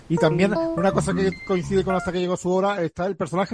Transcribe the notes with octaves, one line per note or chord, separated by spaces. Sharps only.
A#4
F3
E4
D5
D2
F2
C7
C#2
F5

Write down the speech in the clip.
Y también una cosa que coincide con hasta que llegó su hora está el personaje